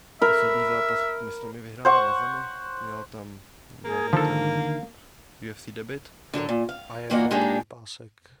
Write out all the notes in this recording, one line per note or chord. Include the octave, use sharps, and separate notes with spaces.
A#4 E5 B5
C5 F#5 C#6
A#3 G#4
D3 D#3 F3 A4 F5
D3 F#3 A4 A#4
A#2
F5
A#2 E3 A#3 B3 D#4 F#4
G#3 A#3 D4 D#4 G4 G#4